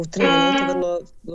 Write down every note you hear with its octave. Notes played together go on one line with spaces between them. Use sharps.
C#4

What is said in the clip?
u tri minuta vrlo,